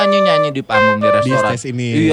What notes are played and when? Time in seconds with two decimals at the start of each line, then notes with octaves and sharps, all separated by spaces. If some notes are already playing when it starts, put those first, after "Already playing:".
Already playing: D5
0.73 C5
1.02 D5
1.30 C5